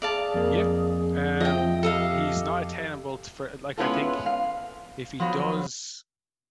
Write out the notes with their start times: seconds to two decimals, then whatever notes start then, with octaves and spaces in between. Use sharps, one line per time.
0.02 G#4 D5 F5 A5
0.34 F2 A#3
1.41 F3 D#5 E5 G5
1.83 G4 A4 D#5 F5
3.77 G#3 B3 C#4 E4 F4 A4
4.26 F5
5.20 F3 F#3 B3